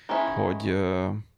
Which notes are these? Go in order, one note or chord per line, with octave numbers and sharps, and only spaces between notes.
D#3 G#3 C#4 E4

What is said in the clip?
hogy uh,